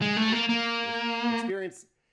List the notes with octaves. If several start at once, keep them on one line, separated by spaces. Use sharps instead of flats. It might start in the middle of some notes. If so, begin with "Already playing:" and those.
G#3
A3
A#3
A#3